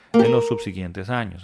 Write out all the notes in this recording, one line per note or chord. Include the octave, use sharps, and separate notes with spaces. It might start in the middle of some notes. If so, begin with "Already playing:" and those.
A#3
G4
A#4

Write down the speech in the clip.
en los subsiguientes años.